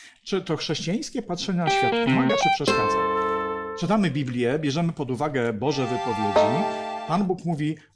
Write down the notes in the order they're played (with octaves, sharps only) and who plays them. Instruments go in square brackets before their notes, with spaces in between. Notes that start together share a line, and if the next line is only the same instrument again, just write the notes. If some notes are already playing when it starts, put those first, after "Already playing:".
[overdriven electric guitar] G4
A#3
C3
C#5
G5
[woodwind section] C2 F#2 A4 [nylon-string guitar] C5
[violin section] G4 F5 A5
[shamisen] A3 D#4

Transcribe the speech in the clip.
Czy to chrześcijańskie patrzenie na świat pomaga czy przeszkadza? Czytamy Biblię, bierzemy pod uwagę Boże wypowiedzi. Pan Bóg mówi,